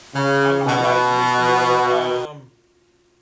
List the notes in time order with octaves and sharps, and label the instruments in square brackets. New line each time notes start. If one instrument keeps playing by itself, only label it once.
[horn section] C#3
B2